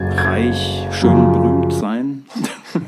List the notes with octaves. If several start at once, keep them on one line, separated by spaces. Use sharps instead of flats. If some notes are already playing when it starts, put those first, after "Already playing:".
Already playing: F#1 F#2 C#3 G#6 A6
G#6
F#2 C#3 F3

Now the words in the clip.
reich, schön berühmt sein